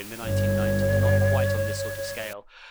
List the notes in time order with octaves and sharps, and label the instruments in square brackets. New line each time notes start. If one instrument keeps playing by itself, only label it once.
[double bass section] G1 G2 [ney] C#5